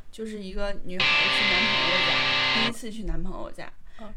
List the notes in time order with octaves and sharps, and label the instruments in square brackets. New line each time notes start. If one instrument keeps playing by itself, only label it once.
[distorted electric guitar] C3 D4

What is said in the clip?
就是一个女孩去男朋友家，第一次去男朋友家，嗯。